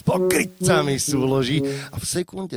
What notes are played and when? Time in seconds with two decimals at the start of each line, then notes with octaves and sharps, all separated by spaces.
0.14 F#3
0.61 F#3
1.07 D3
1.53 C#3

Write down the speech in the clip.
pokrytcami súloží a v sekunde